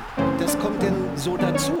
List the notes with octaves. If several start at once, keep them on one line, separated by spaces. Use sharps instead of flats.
F#2 C#3 E3 A3 C4 C#4 C5
D4 D5
F2 C#3 F#3 A#3
D#3 F#3 B3 D4 D5
C#4 C#5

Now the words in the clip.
das kommt dann so dazu.